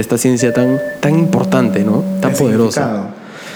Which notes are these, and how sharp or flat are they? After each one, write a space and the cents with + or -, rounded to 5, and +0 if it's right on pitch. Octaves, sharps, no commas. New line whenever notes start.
D5 +5
F#3 +45